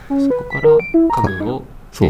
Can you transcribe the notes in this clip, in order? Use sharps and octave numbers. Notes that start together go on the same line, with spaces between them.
C#4
B4
B6
A#4
D7
E4
A#5
G#6
D#4